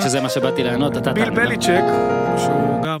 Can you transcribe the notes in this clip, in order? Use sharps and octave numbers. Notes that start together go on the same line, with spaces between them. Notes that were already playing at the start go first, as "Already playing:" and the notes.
F5
D#5
C5
F3 A#4
C2
A#2
C2
F3
F3
A#2
C2
F4
C2 G#4
G#4
C2 A#4
C2 A#4
F3 G#4
C2 F4
A#2